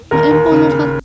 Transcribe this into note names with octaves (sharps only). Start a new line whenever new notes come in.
D#2 A#4
D#2
C#3
C#3